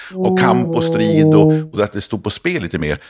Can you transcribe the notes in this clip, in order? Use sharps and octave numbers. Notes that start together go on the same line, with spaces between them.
F#3
E3
D#3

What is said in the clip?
av kamp och strid och, och att det stod på spel lite mer.